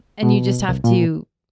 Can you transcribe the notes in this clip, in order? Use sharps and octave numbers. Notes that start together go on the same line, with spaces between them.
B2
C2
A#2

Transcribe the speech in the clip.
and you just have to